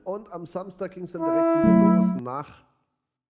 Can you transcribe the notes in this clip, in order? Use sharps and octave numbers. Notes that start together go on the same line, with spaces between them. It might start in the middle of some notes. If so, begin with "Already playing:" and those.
E4
F#3 A3